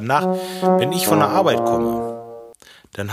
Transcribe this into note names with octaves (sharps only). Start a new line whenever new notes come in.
F#3
F#3
G#2
A#2